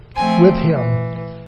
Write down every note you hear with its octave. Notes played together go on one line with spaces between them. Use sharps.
F3 A3 C4 G#5
E3